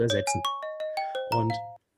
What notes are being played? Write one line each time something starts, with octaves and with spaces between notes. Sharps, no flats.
C#5
G#5
C#6
D#5
D#5
G5
C5
A#5
F5